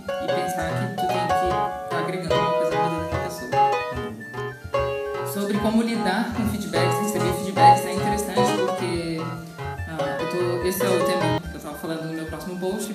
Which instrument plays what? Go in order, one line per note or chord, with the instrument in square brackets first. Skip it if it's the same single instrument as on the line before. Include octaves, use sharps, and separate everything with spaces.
[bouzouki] C#5 F#5
C#3 G#3 C#5 F#5
B2 F#3
F#5
B2 F#3 D#5 G#5
C#5 F#5
C#3 G#3
C#3 G#3
C#3 G#3 B4 D#5
C#3 G#3 B4 D#5
C#3 F#3
C#3 F#3 G#4 C#5
B4 D#5
B2 G#3
B2 G#3
B2 F#3 G#4 C#5
B2 F#3
C#3 G#3
C#3 G#3
B2 F#3
B2 F#3 G#4 C#5
B2 G#3
B2 G#3 G#4 C#5
C#3 F#3
C#3 F#3 F#4 B4
D#4 G#4
F#4 B4
C#5 F#5
B2 F#3
B2 F#3
C#3 F#3
C#3 F#3 C#5 F#5
B4 D#5
B2 F#3
B2 F#3 B4 D#5
D#5
G#4 C#5
B2 D#4 G#4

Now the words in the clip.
e pensar que tu tem que estar tá agregando alguma coisa na vida daquela pessoa. Uhum sobre como lidar com feedbacks, receber feedbacks é interessante porque ah, eu tô, esse é o tema que eu estava falando no meu próximo post,